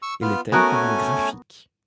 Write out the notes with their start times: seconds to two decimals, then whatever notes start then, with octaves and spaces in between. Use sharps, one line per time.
0.02 C#6 E6
0.22 B3 F4 F5
0.52 A3 B3 C#4 F#4 A#4 G#5